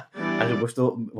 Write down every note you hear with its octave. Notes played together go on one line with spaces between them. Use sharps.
E3 G3 B3 D4 D5